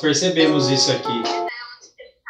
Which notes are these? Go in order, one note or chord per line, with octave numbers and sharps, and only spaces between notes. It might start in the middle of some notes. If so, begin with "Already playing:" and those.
F#3
G#4
A4
F4